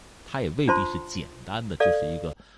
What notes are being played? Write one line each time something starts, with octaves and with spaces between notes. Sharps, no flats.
D4 F4 C5 A5 C6
A4 D5 F5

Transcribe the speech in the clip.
他也未必是简单的就是一个。